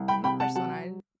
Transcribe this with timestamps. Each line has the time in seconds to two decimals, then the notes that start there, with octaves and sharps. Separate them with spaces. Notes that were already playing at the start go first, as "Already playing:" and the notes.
Already playing: C2
0.08 G5 B5
0.24 C3 G5 B5
0.40 F#5 A5
0.56 F#3 F#5 A5